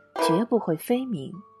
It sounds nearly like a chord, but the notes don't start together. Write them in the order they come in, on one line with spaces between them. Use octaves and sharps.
G4 E3 A#3